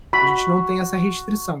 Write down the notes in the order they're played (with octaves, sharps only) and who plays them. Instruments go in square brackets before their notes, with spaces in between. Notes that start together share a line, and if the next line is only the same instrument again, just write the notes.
[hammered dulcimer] F#4 [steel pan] B5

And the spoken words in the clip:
A gente não tem essa restrição.